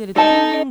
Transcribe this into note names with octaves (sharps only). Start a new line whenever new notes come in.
D#4 A4 D#5 A5